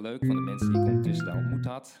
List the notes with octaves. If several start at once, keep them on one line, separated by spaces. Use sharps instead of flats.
C3
D6
D#6
G#2
F4
A#2
E3
F6
B2
B2